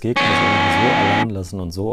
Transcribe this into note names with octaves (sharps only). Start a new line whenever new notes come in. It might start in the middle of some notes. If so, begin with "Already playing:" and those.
E2 C#4